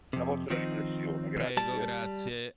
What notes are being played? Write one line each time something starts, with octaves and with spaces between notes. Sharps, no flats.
F2 C3
D#3 F3 C4 D#4
G3 A5